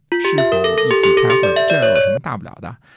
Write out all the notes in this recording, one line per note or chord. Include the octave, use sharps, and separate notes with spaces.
F4
G4
E5
A#4
A4
A4
G4
G4
A4
G4
D5
E5
D5
C#5
C#5